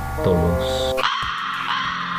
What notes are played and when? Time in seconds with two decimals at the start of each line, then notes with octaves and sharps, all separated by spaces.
0.18 D#3
0.49 C3
0.79 C3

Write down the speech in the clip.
todos.